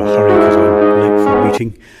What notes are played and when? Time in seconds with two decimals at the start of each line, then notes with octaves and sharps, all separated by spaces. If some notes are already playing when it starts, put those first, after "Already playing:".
Already playing: G#2
0.29 F#4
0.35 E4
0.81 D#4
1.26 C#4
1.34 B3